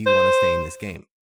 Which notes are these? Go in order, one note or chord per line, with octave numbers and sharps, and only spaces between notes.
C5